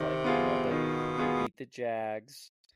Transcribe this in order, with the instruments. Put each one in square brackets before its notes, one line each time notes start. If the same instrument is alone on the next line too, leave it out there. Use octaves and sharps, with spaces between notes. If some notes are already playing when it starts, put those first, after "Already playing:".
Already playing: [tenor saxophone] C3 [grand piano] D#3
[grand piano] B3 F4 G#4
[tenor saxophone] B2 [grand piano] D#3
[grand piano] B3 F4 G#4